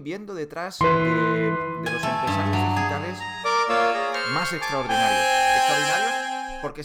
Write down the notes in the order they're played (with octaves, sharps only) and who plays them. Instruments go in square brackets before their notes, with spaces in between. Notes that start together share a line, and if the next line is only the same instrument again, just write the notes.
[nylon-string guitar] E3 [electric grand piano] B4 C6
[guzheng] G#5
A3
G2
F#3
G#4
[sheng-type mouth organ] A#5
A#4 D5 D6
A#3 F4 C#5 F5 E6
G#4 A#5
C5 C#6 F6
G#5 A5 D6
[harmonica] C4 G5 G#5